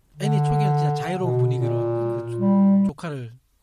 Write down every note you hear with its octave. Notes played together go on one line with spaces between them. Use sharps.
D3
B2
A#2
G3